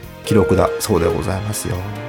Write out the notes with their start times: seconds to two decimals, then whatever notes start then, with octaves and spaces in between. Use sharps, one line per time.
0.25 A#4
0.99 G#4